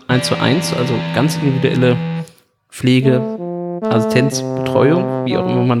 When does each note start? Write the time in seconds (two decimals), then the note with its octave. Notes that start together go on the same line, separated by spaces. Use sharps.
0.10 E3 D5
3.03 A3
3.38 F3
3.82 A3
4.32 C3
5.30 F#3